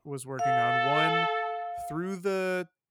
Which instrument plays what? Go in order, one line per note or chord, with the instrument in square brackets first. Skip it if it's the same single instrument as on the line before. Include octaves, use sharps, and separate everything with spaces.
[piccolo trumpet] A4 [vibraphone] F5